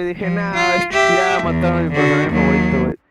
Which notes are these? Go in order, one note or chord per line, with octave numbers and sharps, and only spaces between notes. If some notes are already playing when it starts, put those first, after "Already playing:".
F3
F4
G4 E5
E2
D3 F#4
D#2 F#3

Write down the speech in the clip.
Y dije, no, es- ya mataron a mi personaje favorito, güey.